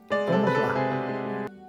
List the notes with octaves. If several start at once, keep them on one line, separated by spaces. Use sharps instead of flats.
G#3 D5
C3
A4
C3 B4
G#3 A4
C3 G#4
C3
G#3
G#3